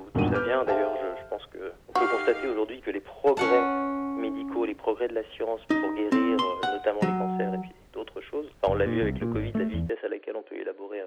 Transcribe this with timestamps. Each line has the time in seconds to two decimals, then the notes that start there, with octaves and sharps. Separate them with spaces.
0.15 E1 G2 A#2 D#3 F#4 D#7
0.34 B4 D6 F6 G6
0.66 G4 A4 C5 E5 F5 A5
1.95 D#4 F#4 G4 F5
3.37 C#4 F#5 A5
5.70 D#4
6.12 C4
6.39 C6
6.63 F#5
7.02 F#3
8.68 F1
8.86 A#2
9.02 C2
9.21 A#2
9.34 G#1
9.55 A3
9.74 E2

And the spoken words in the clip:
ça vient. D'ailleurs, je, je pense qu'on peut constater aujourd'hui que les progrès médicaux, les progrès de la science pour guérir euh, notamment les cancers et puis d'autres choses. Enfin, on l'a vu avec le Covid, la vitesse à laquelle on peut élaborer un